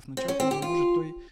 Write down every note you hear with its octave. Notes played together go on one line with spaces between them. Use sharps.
C4
C#4
C4
G4
F4